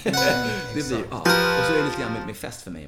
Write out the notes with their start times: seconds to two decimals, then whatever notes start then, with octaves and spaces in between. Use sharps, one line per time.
0.14 B4 F#5
1.26 F3 G4 A#4 B4